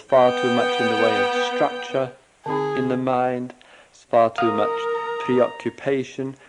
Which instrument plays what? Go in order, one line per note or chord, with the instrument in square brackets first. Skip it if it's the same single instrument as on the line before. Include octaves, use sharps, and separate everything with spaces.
[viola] B3 G5
[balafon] D3 C4 D#4 [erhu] G#4
[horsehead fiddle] A#4 [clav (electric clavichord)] F5 [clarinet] A#5 [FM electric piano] D#6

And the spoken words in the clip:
far too much in the way of structure in the mind, far too much preoccupation